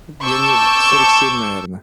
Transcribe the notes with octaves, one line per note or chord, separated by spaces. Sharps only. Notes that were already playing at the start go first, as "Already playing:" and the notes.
A5 C#6 D6 E6 G6